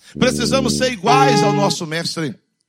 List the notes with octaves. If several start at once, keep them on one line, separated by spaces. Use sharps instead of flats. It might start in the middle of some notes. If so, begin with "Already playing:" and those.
D2
D3 G#4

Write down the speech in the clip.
Precisamos ser iguais ao nosso mestre.